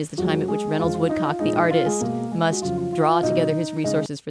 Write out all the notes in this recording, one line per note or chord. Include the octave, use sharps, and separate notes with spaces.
F2 F3 F#3 G#3 F#4
G#3 G#4
F2 F3 G#3 F4
F4
D#4
F4
A#2 F3 G#3 D#4
D#4
F4
G#3 G#4
B2 G#3 A#3 A#4
G#3 G#4
F#4
F2 C#3 F#3 F4
F4
F4
F4
B2 F#3 D#4 D#5
C#3 G#3 D#4 D#5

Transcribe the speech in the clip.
is the time at which Reynolds Woodcock, the artist, must draw together his resources for